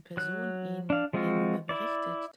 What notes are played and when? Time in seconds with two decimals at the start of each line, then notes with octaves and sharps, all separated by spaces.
0.17 F#3 F#6
0.90 D4 F5
1.13 F3 G#3 C4 F4 F#4
1.69 E4 D5